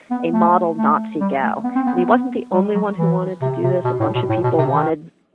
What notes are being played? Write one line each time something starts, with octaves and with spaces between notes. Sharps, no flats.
B3
A3
A3
G3
A3
B3
C4
B3
B3
B3
G3
F#3
E3
C3
C3
B2
A2
B2
A2
B2
C3
D#3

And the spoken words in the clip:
a model Nazi Gau. And he wasn't the only one who wanted to do this. A bunch of people wanted